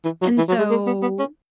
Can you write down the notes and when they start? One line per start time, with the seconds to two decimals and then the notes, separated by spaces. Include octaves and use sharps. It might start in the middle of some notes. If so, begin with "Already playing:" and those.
0.04 E3
0.21 F#3
0.38 E3
0.48 F#3
0.58 G#3
0.70 A#3
0.86 B3
1.02 B3
1.19 C#4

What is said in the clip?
and so